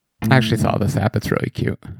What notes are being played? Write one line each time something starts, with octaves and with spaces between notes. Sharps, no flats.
A2